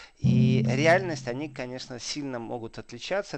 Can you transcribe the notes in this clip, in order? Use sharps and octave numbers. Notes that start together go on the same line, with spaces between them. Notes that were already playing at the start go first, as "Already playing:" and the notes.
C3 F#3 A3